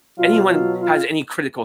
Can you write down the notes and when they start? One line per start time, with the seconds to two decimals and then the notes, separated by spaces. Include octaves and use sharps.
0.17 B2 F#3 F4
0.49 F4
0.81 F4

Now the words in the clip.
Anyone has any critical